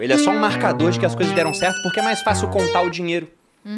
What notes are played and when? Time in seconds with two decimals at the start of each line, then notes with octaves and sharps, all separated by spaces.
0.12 D4
0.49 B2
0.79 A#2
1.22 G3
1.35 E7
1.60 F#6
1.98 G5
2.29 F#2
2.58 A#4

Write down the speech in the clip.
Ele é só um marcador de que as coisas deram certo, porque é mais fácil contar o dinheiro.